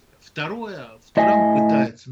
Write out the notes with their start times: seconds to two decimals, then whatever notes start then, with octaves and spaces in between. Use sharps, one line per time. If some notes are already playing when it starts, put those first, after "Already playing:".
1.17 A2 D#5 E5 G#5